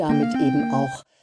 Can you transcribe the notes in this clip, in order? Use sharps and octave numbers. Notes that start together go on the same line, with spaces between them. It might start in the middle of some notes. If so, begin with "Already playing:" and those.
A#3 G5
F5
C4 G5
A#3